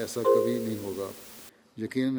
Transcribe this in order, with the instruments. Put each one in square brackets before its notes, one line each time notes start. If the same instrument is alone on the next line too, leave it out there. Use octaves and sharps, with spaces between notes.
[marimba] F4 G#4 A#4 C5 C6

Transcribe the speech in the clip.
ایسا کبھی نہیں ہوگا۔ یقیناً